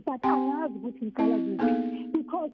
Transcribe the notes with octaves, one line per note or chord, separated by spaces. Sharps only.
C4 G4 G5 G#5 C6
C4 E4 D#5
A#3 B3 D#4 G#4 A4 F5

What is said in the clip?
but angazi ukuthi ngicala kuphi. Because